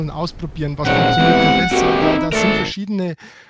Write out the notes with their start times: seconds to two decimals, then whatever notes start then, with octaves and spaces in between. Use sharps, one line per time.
0.86 G2 A#2 D#3 F#3 G#3 C4 C#4 F#5
1.19 A2 E3 G#3 B3 C4 G4
1.71 C#2 B2 C4 F#4 G4 A4 A#4
2.02 D#4 E4
2.32 G#1 A3 D4 A#4 A5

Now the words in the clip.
ein Ausprobieren, was funktioniert denn besser. Da, da sind verschiedene